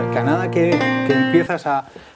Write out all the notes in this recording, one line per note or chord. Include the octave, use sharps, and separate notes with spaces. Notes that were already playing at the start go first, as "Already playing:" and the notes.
Already playing: A#2 F3 A#3
D4
C4
C4